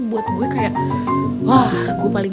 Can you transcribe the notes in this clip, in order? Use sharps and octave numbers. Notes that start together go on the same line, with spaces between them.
A5
G1 A#5
F#2 C#3 G#5
G1 A5
F#2 C#3 A#5
G1 B5
F#2 C#3 C6
G1
F#2 C#3
G5
C2 F#5
A#2 F3 A#3
C2 F5
F5
A#2 F3 A#3